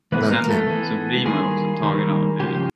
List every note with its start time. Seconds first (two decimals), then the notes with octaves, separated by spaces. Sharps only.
0.12 E3 G#3 B3 B4
0.31 A#3 A#4
0.50 A3 A4
0.69 E3 G#3 B3
1.25 D#3 G3 G#3 A#3 G#4
1.82 D#3 G3 A#3
2.39 C#3 F3 G#3 G4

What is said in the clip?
Och Verkligen. sen så blir man ju också tagen av hur